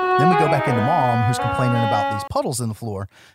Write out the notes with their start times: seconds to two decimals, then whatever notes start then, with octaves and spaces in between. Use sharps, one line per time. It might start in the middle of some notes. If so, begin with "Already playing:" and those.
Already playing: F#4
0.32 G#4
0.45 E4
0.56 D#4
0.68 B3
1.39 C#4
1.73 C#4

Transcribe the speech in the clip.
Then we go back into mom, who's complaining about these puddles in the floor,